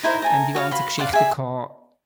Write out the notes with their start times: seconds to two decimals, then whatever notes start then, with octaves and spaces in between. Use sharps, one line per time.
0.03 D#4 E4 A#4 C5
0.22 A4 G#5 A#5
0.55 F#4 C#5 F5
0.71 B4 F5 B5 C6
0.99 D5 F5 F#5 C6
1.13 G#4 E5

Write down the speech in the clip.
ähm, die ganze Geschichte gehabt